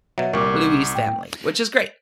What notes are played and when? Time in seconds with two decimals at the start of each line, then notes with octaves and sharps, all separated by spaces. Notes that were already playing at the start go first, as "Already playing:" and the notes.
0.18 B2 F#3 E5
0.34 C2 A#2 G3 A#4 C#6 D6
0.95 A2 G5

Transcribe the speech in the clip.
Louis' family, which is great.